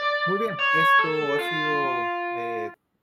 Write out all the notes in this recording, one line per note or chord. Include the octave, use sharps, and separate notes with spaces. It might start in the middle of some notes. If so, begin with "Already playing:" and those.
Already playing: D5
C#5
A4
F4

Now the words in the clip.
Muy bien, esto ha sido eh,